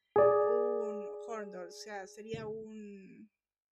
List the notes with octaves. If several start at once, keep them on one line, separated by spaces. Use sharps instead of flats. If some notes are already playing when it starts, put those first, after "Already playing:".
G#4 D5